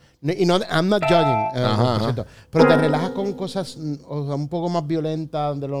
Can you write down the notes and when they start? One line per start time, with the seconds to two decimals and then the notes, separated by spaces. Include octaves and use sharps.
1.02 E5 F5 G5 A5 E6
2.59 B3 C4 G#4 A#4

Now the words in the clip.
Y no, I'm not judging, eh, Ajá, por ajá. cierto, pero te relajas con cosas mm, o sea, un poco más violentas de lo